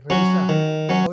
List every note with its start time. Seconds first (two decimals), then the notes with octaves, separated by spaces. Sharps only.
0.10 F#3 C#4 F#4
0.49 D#3
0.89 F#3 C#4